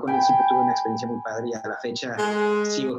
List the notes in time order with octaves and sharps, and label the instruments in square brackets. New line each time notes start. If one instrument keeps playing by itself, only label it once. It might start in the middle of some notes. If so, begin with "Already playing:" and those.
[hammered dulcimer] G5 G#5 B5
[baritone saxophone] G#3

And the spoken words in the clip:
con él siempre tuve una experiencia muy padre y a la fecha sigo